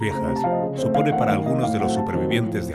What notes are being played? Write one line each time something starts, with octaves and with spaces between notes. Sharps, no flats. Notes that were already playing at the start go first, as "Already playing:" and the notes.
Already playing: C#3 A#5
A3 C4 A#5
C3 A#5
A5
F3 C4 F5
D#5
C#3
A3 C4
D#3 F5
A3 C4 F#5
D#3 F5
A#3 D#5
A2 F5
F#3 A3 C4 F#5
C3 A5
D#3 F#3 C4
A2
F3 C4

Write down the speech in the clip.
Viejas, supone para algunos de los supervivientes de